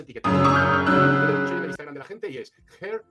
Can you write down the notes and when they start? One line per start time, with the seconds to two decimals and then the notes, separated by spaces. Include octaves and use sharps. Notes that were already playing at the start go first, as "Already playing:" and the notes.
0.24 F#2 C#3 F#3 D#6
0.34 E6
0.44 C#6 D#6
0.55 F6 G6
0.86 C#3 F#3 E6 F#6